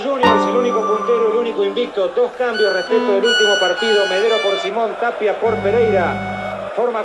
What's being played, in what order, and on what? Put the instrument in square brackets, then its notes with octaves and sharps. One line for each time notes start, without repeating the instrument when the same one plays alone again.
[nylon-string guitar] G3 C5 [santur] D4 C6 [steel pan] A#5 [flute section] D6
[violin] F#6
B3
F#6
G#5 F#6
D5 D6
[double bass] G#1 G3 [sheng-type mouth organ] F#5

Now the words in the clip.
Juniors, el único puntero, el único invicto. Dos cambios respecto del último partido. Medero por Simón, Tapia por Pereira. Forma